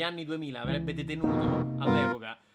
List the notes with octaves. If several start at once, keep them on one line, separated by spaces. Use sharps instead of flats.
C#2 E3
F2 B2 D#3 A#3 D#4
C3 A#3
G2 B3 D4 F4 A#4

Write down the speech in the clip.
anni 2000 avrebbe detenuto all'epoca